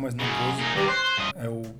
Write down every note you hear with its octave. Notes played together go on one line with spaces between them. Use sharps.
F#2 C#3 G#4
A#2 D#4
G2 D#3 G4 B4 D5
C5 C#5 C6 F#6
G2 D#5